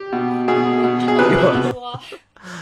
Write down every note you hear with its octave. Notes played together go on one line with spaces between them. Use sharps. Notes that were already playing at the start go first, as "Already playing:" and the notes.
Already playing: G4
B2
B2 G#4
B2
G#4
C3 F3 B4
B2